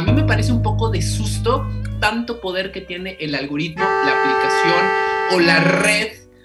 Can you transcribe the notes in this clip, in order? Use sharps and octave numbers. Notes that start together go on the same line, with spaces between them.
G#1 G#2
G4 A4
F3 C#4